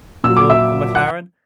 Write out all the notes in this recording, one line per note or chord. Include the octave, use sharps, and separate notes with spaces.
A#2 F#3 E6
D6
E5 E6
F#5 F#6